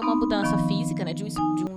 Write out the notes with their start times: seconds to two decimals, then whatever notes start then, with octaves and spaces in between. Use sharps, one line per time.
0.02 B3 C4 D#4
0.42 D#3 F3 B3 C#6
1.36 D#4 G#5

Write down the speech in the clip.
uma mudança física, né? de, um, de um